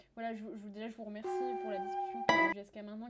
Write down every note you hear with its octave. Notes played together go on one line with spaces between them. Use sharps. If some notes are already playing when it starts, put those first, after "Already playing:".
F#4 G5
D#4 E4 B5